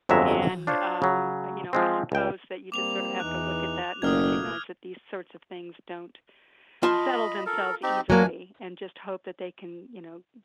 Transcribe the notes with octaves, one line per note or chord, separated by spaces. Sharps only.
G1 F2 F#3 G#3 E5 A#5
D4 F4 C5 C#5
C#3 F#3
F3 G#3 C4
C#2 G5
G3 A#3 C4 D6 F7
E2 E3 D#4 F#6
F#1 B2 A3 A#3 D#6 F6 G#6
F4 D#5 A5 B5
A4 A#4
C4 D#4 G4
F#3 A#3 D4 G#5